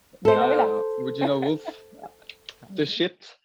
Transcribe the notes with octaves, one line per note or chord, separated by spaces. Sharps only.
A4 C5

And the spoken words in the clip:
Den har vi lagt. Would you know Wolf? The shit.